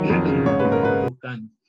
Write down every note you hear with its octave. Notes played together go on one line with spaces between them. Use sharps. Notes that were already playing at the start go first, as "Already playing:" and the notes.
Already playing: D#3 F#3
F2
C#3
G#2 C#5
B4
G#2
A#4
G#2 B4